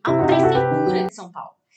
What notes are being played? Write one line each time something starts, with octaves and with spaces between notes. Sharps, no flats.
C3 E4
C3 D#4 F#4
E4 G4
C3 F#4 A4
C3 G4 B4
D#3
F#3